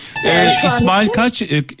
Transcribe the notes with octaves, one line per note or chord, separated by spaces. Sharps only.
A5
G#5
F#5
F#5
A5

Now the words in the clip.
E, şu an İsmail kaç e,